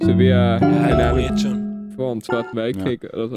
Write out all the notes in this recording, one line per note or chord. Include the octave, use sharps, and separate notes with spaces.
G2 F#3 E4
D3 F3 D4 F#4 G4 F5
G1 D2 F#4 G#4 E5 E6
G#3
F#4 A5 F6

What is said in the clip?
So wie, äh, Ja, keine Ahnung, jetzt schon. Vor dem Zweiten Weltkrieg oder so.